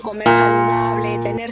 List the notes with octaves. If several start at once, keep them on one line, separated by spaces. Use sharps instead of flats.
A#2